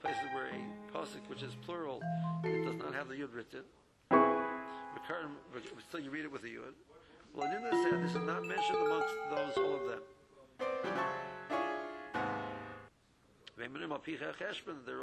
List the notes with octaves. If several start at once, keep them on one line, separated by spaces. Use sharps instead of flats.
G5 A#6
G#3
B2
E3 F5
C6
E4 F#4 A4 C7
C4 E4 G#4 B4 C#6
F#5
F4
F3
A4
E7
G#5
A4
F6
G5
C#5
G4
B3 C4 C5 D5
E3 F#3 G3 G4 D5
C#3 F#3 C5 E5 A5 C#6
D4 E4 F4 G#4 C#5
D#2 G#2 C3 B3 F#5